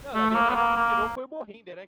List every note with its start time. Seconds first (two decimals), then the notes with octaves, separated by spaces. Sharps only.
0.14 A3
0.30 A3
0.35 A#3
0.50 B3
0.55 A#3
0.76 A#3